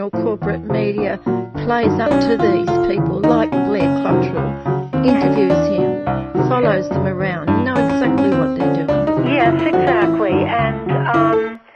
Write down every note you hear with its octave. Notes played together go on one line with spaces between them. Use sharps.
A2 F3
E2
C3 F3
A#1
A#2 F#3
G1
G2 D#3 F#3
D4
B1 C#4
A2 E3 F4
F1 F4
E2 C#3 E3
E2 D#4
B2 F#3 C#4
F#1 C#4
F2 C3 D#3 F#3
C#2
C#3 F#3
D#2 C4
C#4
D3 F#3 C#4
C#4
E2 D4
B2 F#3
C2
C3 D#3 F#3
G#1 D4
F#2 C#3
G#1
G2 E3
A1 C#4
C#4
G#2 E3 C4
C#4
D#2 C4
D3 F3 C#4
C#2 D4
D#4
C3 E3
E4
F4
F#1 E4
E4
F2 D3 F#3 F#4
F4
A1 E4
G2 D#3 F#3
C#2
C#3 F#3
G1 E4
A4